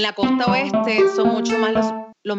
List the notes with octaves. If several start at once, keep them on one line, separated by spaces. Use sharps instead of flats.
C4
G3
A3
G4
A#3
A4
A3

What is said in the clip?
la costa oeste son mucho más los, los